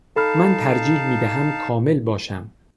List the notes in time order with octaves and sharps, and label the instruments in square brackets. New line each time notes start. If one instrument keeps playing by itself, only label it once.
[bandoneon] D#4 F5 A5 [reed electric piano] A4 B5 F6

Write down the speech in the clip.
من ترجیح می دهم کامل باشم